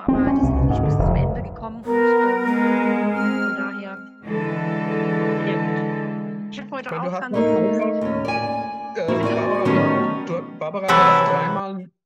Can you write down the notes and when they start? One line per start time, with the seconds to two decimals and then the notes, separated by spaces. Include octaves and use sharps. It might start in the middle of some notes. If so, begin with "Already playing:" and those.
0.08 C4
0.27 C#4
0.43 C2
0.56 B2
0.70 G#2
0.83 D3
0.99 F1
1.85 B3 A#4
2.46 G#3 B3
3.13 C4 F6
4.25 D3 E3 G#3 A4
7.34 A3 A#3 D#4
8.01 D#2 C#4
8.25 D5 G#5
9.08 A#3 E4 F#4
9.23 C4 F#4 D5 G#5
9.65 D#3 F#3 G3 A3 B3 C#4
10.88 C3 E3 F#3 E4 A4 B4